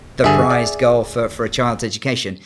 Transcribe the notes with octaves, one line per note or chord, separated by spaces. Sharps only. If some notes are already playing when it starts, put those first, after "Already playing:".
G2 D3 G#4 E5
D5